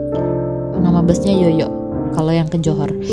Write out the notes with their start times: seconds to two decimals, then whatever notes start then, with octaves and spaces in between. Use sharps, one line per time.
0.12 C3 F3 C4 D#4 A4
0.73 D#2 D3 G3 A#3
1.33 A2 A3 D4
1.92 D2 C3 D#3